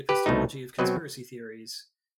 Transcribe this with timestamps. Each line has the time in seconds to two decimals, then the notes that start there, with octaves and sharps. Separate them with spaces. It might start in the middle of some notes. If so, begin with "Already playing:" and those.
0.09 G4 B4
0.26 C2 B2 A3 D#4
0.79 B2 F#3 C4 B4 D#5